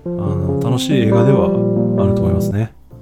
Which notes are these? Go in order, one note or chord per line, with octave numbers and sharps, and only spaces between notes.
F3
C#3
C#3
C4
G3
G3
F3
A#2
A#2
G3
E3